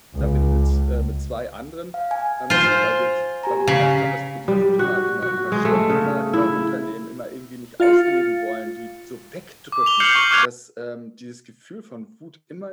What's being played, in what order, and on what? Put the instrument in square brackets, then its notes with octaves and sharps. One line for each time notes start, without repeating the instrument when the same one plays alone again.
[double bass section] C#2
[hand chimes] F5
G#5
[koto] F4 C5
[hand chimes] G4 G#5 A#5
[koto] C#3 [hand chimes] F5 B6
[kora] G3
F#4
F#4
G#3
A3
C#3
E4
[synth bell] F4 F5 A6 C#7
[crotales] D6
F7 G7
F6 G6 C7 C#7 F#7
C#6
D6 F6 F#6 G#6 F7